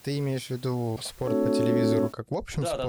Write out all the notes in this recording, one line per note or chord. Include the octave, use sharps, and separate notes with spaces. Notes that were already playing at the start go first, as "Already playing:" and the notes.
A3 C4 D4 F#4 A4 C#5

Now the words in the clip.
Ты имеешь в виду спорт по телевизору как в общем да, спорт?